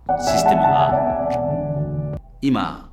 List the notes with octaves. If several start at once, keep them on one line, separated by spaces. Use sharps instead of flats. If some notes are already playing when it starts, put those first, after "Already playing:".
E2 D5 F#5
E5 G#5
G#3
F#5 A5
C#3 F#5 A5
E5 G#5
B3 D5 F#5
D5 F#5
E1
D3
D2